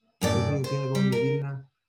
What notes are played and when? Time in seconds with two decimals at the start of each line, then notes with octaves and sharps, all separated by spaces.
0.21 F#2 A2 D5
0.64 C5
0.95 G3
1.12 A#4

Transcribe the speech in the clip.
Por eso nos enseña el de Vilna,